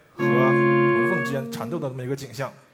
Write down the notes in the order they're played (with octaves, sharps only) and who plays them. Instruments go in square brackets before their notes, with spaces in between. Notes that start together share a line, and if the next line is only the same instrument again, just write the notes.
[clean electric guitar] C#3 A3 C4 [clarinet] F4 [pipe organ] C#5
[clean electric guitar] A#3